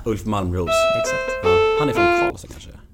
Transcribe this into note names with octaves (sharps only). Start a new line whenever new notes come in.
E5
C5
A4
F4